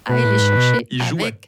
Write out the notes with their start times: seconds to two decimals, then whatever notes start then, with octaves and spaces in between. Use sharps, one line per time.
0.09 B2 B4
0.25 A2
0.41 G#2
0.57 B2